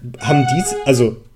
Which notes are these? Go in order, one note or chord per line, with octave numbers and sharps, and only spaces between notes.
F#5
G#4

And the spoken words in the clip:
haben dies, also